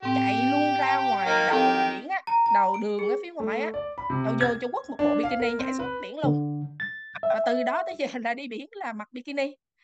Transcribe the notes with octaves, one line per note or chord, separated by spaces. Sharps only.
A2 C4 G4
A5 A#5
D#3 A#3 D#4
D#3 C4 E4 G4 A4
A#5
A#5
D7
G#4
A3
D5
B5
C3
G#6
D4
F5
A#4
C4
B4
D3
A6
E5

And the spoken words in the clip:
Chạy luôn ra ngoài đầu biển á, đầu đường ở phía ngoài á. Cháu vô cho quất một bộ bikini nhảy xuống biển luôn và từ đó tới giờ là đi biển là mặc bikini.